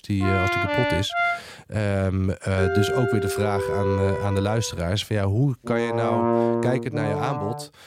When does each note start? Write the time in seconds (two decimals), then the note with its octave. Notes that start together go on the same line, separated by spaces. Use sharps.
0.22 F4
0.66 D4
1.12 F5
2.58 G4 F5
3.43 B4
5.66 A#2
6.93 D3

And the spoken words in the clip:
die, als die kapot is. Ehm, eh, dus ook weer de vraag aan, aan de luisteraars: van ja, hoe kan je nou, kijkend naar je aanbod,